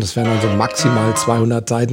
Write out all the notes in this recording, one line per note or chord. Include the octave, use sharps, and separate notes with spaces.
F#5
A2 C#5 E5
C5 D#5
C5 D#5
D#3 C#5 E5
C#5 E5
C6 D#6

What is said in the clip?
Das wären dann so maximal 200 Seiten.